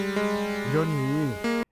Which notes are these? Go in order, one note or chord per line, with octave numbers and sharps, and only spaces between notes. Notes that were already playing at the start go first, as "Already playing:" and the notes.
Already playing: G3 G#3
G#3
A#3